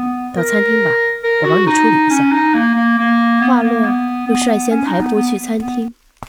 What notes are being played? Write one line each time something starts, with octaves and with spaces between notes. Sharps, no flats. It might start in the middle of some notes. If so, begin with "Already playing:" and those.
Already playing: B3
A#4
A#4
F#4
D#4
C#4
D#4
A#3
A#3
A#3
B3
A#3
B3
B3
C#4
D#4
B3
B3
B3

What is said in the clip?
：“到餐厅吧，我帮你处理一下。”话落，又率先抬步去餐厅。